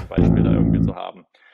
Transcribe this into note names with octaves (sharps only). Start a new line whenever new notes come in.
A1 F2